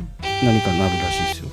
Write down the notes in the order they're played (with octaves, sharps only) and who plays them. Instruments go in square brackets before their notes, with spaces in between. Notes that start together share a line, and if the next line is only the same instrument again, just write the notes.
[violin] G4